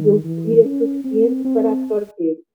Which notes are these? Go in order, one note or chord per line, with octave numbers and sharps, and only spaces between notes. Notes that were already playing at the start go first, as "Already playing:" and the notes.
Already playing: D#3
E3
C#4
C4
C4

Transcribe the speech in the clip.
de eu ouvir é suficiente para absorver.